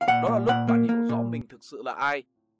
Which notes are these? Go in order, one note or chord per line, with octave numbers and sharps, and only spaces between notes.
F5
A#2 F#5
A#2
A#2 F#5
A#3
A#3
A#2